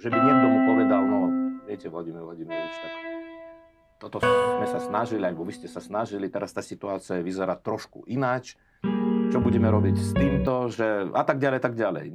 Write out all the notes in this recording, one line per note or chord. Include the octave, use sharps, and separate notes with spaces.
C4 E5
E4
B3 C#5 F#5
G3 A#3 G#4
G2
C2 D3 F#3 B4 C#5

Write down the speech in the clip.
Že by niekto mu povedal, no viete, Vladimír Vladimirovič, tak toto sme sa snažili, alebo vy ste sa snažili, teraz tá situácia vyzerá trošku ináč, čo budeme robiť s týmto, že a tak ďalej, tak ďalej.